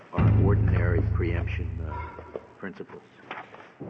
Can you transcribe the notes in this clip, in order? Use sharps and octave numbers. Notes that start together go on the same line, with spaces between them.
D#1 G#1 E2